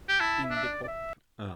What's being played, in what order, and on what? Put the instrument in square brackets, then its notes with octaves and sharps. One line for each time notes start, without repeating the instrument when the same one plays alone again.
[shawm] G4
[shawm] E4 [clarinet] A5
[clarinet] E5
[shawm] D4
[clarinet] E5
D5
D5
E5